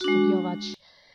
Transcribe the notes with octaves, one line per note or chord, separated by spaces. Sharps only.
G#3 D4 F#4